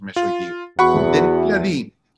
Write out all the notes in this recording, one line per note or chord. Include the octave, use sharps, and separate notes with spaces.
F4
E2 F#4 F#5 B5 C#6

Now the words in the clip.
Μεσογείου. Δεν είναι δηλαδή